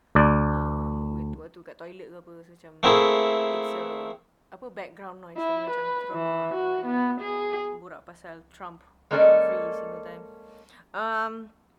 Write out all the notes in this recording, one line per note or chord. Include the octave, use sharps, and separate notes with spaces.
D2 D5
A3 A#3 C4 E4 G#4
E4
B4
E3
F#4
B3
G#4
G#3 A#3 C#4 A4 D5 D#5